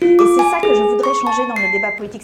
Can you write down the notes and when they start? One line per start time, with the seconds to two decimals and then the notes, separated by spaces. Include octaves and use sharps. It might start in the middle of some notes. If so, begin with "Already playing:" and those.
0.02 F4
0.19 D6
0.39 G#5
0.63 G#4
1.03 C#6
1.27 A5
1.56 C7